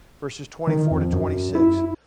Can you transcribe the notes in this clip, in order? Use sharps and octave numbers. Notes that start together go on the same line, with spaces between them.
D#3
F2
F#2
E4